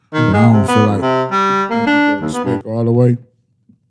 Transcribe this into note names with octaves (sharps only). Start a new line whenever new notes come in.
D#3
G#3
C3
B3
F2
C3
G3
A#3
D4
D#2
B3
G2